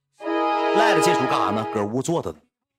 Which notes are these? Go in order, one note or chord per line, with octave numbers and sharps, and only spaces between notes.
E4 G#4 A#4 D#5 G#5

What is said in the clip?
赖子这时候干啥呢？搁屋坐着呢。